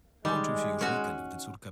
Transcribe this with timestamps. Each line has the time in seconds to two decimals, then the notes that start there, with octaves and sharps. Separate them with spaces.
0.25 D#3 G3 G#3
0.81 C#4 F#4